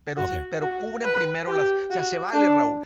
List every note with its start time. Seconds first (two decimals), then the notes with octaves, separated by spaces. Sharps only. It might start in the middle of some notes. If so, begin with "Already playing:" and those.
0.17 F#4
0.61 F#4
1.04 B4
1.47 G4
1.90 F#4
2.33 D4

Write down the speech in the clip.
Pero sí, pero cubren primero las. O sea, se vale, Raúl.